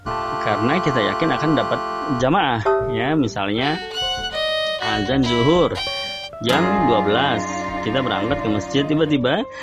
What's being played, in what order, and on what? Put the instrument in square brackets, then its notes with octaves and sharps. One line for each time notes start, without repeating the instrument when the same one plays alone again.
[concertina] A3 F4 G4 F#6
[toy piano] G4 C#5 E5 A5 D#6 E6
[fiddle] F#4
F#5 F#6
D#5
F#4
E4
G5
[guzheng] F#2 G#4 [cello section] D4 D#4 F4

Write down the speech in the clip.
Karena kita yakin akan dapat jamaah ya. Misalnya azan zuhur jam 12 kita berangkat ke masjid tiba-tiba